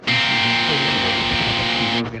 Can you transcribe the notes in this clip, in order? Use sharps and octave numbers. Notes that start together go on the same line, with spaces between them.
A#2 C4